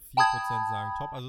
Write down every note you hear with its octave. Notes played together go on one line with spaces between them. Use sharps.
G5 A5 B5 D#6 G#6